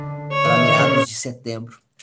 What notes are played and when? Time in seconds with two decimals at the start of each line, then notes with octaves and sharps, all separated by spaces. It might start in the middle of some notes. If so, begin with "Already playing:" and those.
Already playing: D3
0.32 C#5
0.45 E3
0.56 D#3
0.66 D3
0.77 C#3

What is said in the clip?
para meados de setembro.